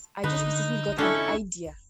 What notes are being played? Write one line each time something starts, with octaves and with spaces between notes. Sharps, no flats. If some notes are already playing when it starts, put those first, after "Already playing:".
D3 D#4 B4
C#4 D4 E4 A4 C#6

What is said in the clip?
I just recently got an idea,